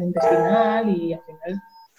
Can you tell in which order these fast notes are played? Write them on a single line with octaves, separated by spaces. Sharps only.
E5 G5 A#4 G#5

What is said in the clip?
intestinal y al final